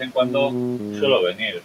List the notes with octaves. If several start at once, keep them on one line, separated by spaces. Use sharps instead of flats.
B2
B2
G#2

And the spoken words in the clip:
en cuando suelo venir.